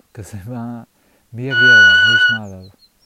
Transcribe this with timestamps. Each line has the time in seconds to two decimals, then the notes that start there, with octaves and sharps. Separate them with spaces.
1.55 F#6